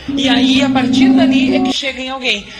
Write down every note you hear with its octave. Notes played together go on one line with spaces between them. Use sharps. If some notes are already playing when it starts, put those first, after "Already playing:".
C#4
G#3 C4
B3
C4
B2 B3
A#3
G#3
C#4
C4
A#2 C4
F#3 A3 F#4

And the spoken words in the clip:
e aí a partir dali é que chega em alguém.